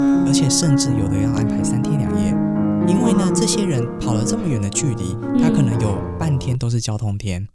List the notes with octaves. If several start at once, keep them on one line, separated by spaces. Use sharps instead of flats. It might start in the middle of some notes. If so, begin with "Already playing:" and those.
Already playing: C#3
F3
C#4
C#4
D#2
C#4
G#3
D#3
G#3
G#3
D#3
G#2
F3
A#3
F3
A#3
A#3
G#2
A#3
A#3
A#2
A#2
C#4
A#3
F2
F2
F2